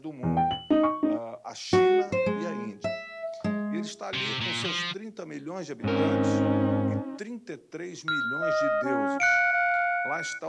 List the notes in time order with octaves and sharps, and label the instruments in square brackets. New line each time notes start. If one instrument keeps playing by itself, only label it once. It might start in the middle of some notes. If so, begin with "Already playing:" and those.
[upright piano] E2
G5
F#7
D#4
C#6
D#4
[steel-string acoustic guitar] F#4
C5
G#3
E5
G#3
[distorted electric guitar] C3
A#2
F3
[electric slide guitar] G#2 A#4 [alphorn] C4 [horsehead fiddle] C#4 D#4
[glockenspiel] F6
[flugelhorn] D#5
C#4
[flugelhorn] F5 [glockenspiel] F#6 C#7 D7
[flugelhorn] F5